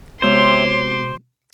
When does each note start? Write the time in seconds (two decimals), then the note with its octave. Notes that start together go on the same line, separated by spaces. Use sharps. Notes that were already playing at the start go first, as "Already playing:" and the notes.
0.22 G#3 B3 F#4 C5 C#5 C6 D6